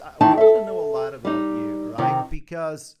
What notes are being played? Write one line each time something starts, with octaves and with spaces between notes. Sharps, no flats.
E2 D#3 D#4 E4 A5
A4 E5
G3 D#4
C3 D#3